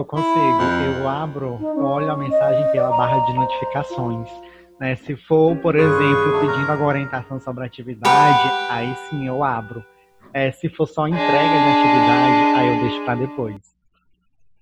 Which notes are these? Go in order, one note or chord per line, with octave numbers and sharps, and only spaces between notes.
E4
F2
D#4
C#4
D#5
D5
A#5
C5
F4
C#4 G4 G5
G2 D#3 F4 G#4 B4 C#5 C#6
F#3 A3 D4
A#4 A#5
G4 B4 F#5
G#3 D4